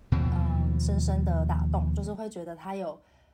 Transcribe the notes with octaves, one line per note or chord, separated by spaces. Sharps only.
D#2 B2 E3 F3